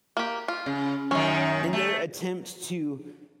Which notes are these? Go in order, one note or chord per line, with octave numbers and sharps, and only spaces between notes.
A#3 G4
F4
C#3
F#2 D#3 C#4
A3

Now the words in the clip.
in their attempts to